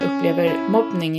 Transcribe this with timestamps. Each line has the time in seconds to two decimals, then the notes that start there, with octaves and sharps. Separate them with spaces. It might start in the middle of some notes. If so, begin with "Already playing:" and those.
0.01 C#4
0.47 E4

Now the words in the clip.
upplever mobbning